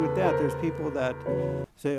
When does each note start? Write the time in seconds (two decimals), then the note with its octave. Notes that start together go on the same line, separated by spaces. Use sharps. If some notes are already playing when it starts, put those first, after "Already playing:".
Already playing: E2 C#3 A4 B4
0.24 A#4 C5
1.26 E2 C#3 F#3 B4 C#5